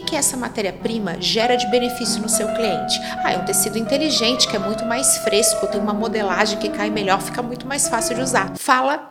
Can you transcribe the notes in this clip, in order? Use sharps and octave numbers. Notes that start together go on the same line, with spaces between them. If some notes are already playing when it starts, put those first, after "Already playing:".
Already playing: F2 C3 D#3 G3 A4 B4
F2 D3 F#3
F#5
F5
G#2 D#3 G3 A#3
E5
F5
F#5
F#5
G2 D3 F#3 F5
D#5
D#5
D5
C#5
C5
E2 C#3 E3 G#3 E5
E5
F5
F5
E5
D#5
C#5
A2 F#3 A#3 G4
F#4
F4
E4
D#4
D4
D#4
D#2 D3 F3 D4
D4
E4
F4
F2 C#3 F#3
C#4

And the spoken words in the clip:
que essa matéria-prima gera de benefício no seu cliente? Ah, é um tecido inteligente que é muito mais fresco, tem uma modelagem que cai melhor, fica muito mais fácil de usar. Fala